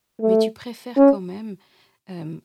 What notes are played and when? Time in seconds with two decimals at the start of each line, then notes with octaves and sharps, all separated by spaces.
0.20 A3
0.97 C#4